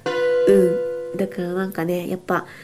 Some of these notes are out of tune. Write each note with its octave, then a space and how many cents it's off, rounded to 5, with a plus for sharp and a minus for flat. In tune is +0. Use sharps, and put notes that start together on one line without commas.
F4 +0 B4 +0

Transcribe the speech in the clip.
うん。だからなんかね、やっぱ、